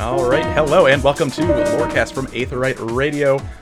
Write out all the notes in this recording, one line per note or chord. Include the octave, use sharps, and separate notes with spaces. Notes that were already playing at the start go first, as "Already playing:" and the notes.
F4
D#4
D#4
D4
D#4
D4
D#4